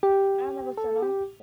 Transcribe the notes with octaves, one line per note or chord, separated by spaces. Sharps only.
G4
A4
G4